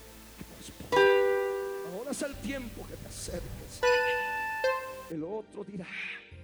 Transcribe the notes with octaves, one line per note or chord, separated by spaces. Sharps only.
G4 B4
B4 A5 F#6 D#7
C5